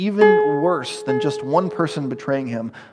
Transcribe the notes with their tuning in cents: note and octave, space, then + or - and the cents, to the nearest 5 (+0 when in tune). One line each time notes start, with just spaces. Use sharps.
G#4 +35
G#4 +40